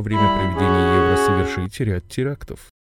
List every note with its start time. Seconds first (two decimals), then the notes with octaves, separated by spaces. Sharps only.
0.12 G3 E4 B5
0.55 C#4 F#4 G#4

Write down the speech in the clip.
время проведения Евро совершить ряд терактов.